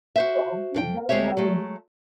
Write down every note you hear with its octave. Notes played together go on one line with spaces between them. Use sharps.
F#4 C5 E5
F2 B4 G5
D2 G#3 C4 G4 C#5 E5
F#3 G#3 A3